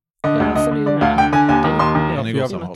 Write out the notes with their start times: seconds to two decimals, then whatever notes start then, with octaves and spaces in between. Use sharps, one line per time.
0.24 D3 D#5
0.40 D2
0.55 D3 D#5
0.71 D3
0.86 D3 D5
1.01 D2 F5
1.18 D3 G5
1.32 D3 G#5
1.49 D#2 G#5
1.64 D#3
1.79 D#2 C6
1.95 D#3